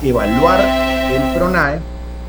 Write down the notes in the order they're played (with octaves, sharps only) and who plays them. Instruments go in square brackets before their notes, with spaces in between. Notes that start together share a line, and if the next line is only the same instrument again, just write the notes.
[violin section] C4 E5